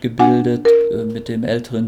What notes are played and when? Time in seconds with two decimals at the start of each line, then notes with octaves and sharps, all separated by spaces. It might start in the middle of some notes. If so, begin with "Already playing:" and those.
0.19 D4 F#5 G#5
0.65 A#4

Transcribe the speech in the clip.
gebildet äh, mit dem älteren